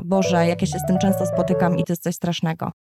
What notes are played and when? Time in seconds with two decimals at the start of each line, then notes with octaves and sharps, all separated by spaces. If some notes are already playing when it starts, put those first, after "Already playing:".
0.15 E5
0.24 G#2 E3 B4 D5
0.60 E2 D3
0.72 F#5
0.84 E5
0.95 A2 E3 D5 F#5
1.09 C#5
1.21 D5
1.33 F#2 C#3 E3 C#5 E5
1.51 A4 C#5
1.69 E3